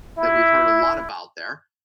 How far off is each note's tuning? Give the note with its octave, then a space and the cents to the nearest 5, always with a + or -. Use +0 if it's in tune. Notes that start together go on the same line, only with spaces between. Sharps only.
E4 +5